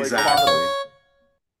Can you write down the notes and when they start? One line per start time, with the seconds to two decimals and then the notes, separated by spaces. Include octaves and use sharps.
0.18 A#5
0.28 F#5
0.37 F5
0.47 C#5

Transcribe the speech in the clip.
exactly. a lot of this.